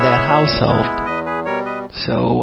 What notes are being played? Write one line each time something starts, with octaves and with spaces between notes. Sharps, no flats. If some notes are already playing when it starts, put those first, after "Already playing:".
Already playing: G#3 B3 E4 C#5 E5
A#2
G#3 B3 E4
E2 B4 D#5
G#4 B4
B2 G3 A#4 C#5
B4 D#5